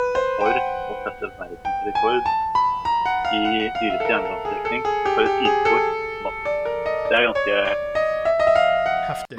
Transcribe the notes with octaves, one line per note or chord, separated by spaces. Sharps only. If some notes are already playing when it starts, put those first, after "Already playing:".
Already playing: B4
C5
G5
F#5
G5
G#5
A5
B5
A#5
F#5
F5
F#5
F#5
F5
E5
A4
A#4
A4
G#4
A4
G#4
G4
G4
G#4
A4
D5
A#4
D#5
D5
C#5
D5
D#5
E5
D#5
E5
F5
F#5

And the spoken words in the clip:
for å sette verdensrekord i dyreste jernbanestrekning for et sidespor det er ganske heftig.